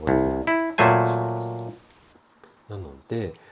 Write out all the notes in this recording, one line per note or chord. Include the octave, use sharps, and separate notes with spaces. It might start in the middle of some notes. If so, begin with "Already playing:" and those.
C2
E4
A#2 F#3 A3 C5 G#5